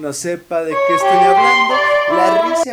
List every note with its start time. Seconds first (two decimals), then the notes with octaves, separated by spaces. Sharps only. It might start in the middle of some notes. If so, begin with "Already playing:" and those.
0.72 C#5
1.03 G4
1.38 C6
1.73 D5
2.11 E4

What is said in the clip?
no sepa de qué estoy hablando, La risa